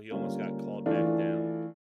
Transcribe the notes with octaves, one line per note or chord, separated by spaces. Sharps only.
D3 G3 A#3 C#4 F4
E3 A3 D4 F4